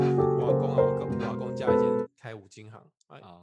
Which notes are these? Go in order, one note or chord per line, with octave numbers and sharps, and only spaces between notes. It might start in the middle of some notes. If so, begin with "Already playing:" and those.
Already playing: C#3 F#3 A#3 F#4 G#4
G4 A4
C#3 F#3 A#3 A#4 C5
A#4 C5
B2 G#3 B3
B2 G#3 B3 A4 B4